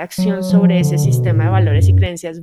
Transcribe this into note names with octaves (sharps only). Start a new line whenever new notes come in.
F#3
F3
D3
B2
A2
G#2
F#2